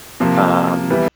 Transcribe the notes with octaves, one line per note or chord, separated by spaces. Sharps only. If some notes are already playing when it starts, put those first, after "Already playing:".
C3 F3 A#3
E3 G3 B3 E4